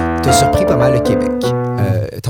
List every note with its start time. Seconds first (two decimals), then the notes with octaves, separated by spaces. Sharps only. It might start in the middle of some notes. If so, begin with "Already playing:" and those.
Already playing: E2
0.28 D2 F5
0.54 D5
0.67 D2
0.80 D5
1.05 B3 C5
1.43 B2 B4